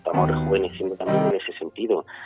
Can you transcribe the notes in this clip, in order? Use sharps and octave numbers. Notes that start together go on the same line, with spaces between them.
D#2 D#3 F#3 B3
C3 D#3 G3 D#4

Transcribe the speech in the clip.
estamos rejuveneciendo también en ese sentido.